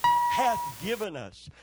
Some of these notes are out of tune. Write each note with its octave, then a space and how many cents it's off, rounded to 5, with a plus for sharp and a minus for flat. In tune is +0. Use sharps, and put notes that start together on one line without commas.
B5 -45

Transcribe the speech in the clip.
Hath given us.